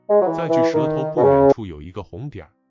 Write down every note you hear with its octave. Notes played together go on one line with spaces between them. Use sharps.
G#3
F#3
E3
E3
D#3
B2
C#3